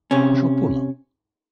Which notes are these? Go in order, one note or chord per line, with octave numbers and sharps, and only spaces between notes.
C3 C#4